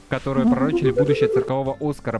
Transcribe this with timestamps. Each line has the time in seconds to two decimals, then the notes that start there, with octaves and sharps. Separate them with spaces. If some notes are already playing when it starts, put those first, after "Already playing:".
0.36 B3
0.43 A3
0.47 B3
0.59 C4
0.72 F4
0.83 G4
0.96 B4
1.08 A4
1.20 A4
1.33 G4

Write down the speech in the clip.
которую пророчили будущее циркового Оскара.